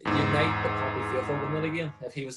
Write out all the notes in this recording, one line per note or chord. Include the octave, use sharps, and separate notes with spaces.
E2 G#2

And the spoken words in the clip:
unite the Pompey faithful, wouldn't it again if he was